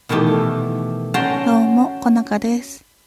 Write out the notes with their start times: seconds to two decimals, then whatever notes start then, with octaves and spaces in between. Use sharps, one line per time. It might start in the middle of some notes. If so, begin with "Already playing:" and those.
0.09 B2 D#3 E3 A3 G4
1.14 C#4 F#4 G5 A5 A#5 C6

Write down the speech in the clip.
どうも、小中です。